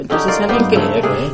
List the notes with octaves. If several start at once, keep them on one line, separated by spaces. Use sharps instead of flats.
D3 C#4 D#4 G4
F4 A#4 D5
A#3 B3 D#4 G4
C#3 A3 C4
C3 G#4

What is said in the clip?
Entonces, alguien mi que... héroe, ¿eh?